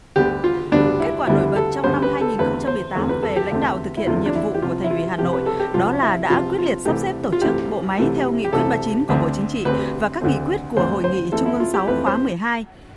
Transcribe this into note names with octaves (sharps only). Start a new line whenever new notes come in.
D2 D3 G3 B3 G4
F4
D2 D3 G3 B3 D4
E4
D2 D3 G3 B3 E4
A4
D2 D3 G3 B3 C5
B4
A4
E2 D3 A3 C4 B4
C5
E2 D3 A3 C4
B4
A4
G4
E2 D3 A3 C4
E4
E2 D3 A3 C4 F4
D4
E4
G4
C2 C3 F3 F4
E4
F4
C2 C3 F3 G4
B4
A4
G4
C2 C3 F3 F4
E4
C2 C3 F3 F4
F4
C2 C3 E3 A3 G4
F4
C2 C3 E3 A3 G4
C2 C3 E3 A3
G4
C2 C3 E3 A3 A4
D2 D3 A3 C4
D2 D3 A3 C4 B4
D2 D3 A3 C4
D2 D3 A3 C4 C5
C5
F2 E3 A3 C4 A4
E4
F4
G4
F2 E3 A3 C4 B4
C5